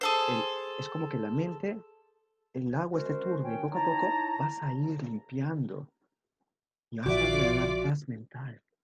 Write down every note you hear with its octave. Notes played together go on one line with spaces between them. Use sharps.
G#4 A4 C5
G#3 C#4 F#4 A#4 C5
D#3 C#4 C#5 G5
D#4 E4 C#5 A5 A#5
A#1 F3 F4 F#4 D5 E5 D6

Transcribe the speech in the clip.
el, es como que la mente el agua esté turbia y poco a poco vas a ir limpiando y vas a ganar paz mental.